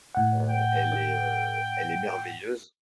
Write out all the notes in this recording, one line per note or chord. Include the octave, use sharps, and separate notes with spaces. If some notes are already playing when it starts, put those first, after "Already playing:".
A2 F#5
G5